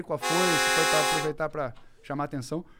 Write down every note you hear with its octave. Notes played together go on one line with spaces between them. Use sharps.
C4 F#4 G#4